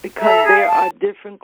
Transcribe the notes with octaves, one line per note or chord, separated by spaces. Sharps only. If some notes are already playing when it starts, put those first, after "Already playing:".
A4 E5 A#5
G#4
F5
A5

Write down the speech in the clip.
because there are different